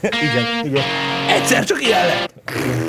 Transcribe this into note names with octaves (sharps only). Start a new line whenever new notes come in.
A#3
C#3 A#3
F3 G3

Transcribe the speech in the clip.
Igen, igen. Egyszer csak ilyen lett.